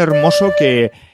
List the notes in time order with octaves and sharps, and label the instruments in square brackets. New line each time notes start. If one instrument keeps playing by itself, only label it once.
[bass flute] D5